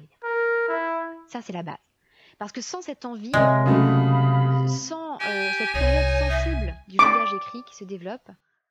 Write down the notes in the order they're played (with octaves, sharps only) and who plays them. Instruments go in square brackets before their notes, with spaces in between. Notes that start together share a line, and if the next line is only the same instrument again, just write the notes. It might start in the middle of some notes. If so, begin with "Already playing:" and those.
[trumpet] A#4
E4
[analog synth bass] C3 [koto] G#3 [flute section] A#4 C#5 E5
[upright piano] C#3 F#3 A3 [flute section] F5 B5 D#6
[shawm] G4 [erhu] G#5
[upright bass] C2 [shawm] D#4 [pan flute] C#5
[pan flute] E5
[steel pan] D6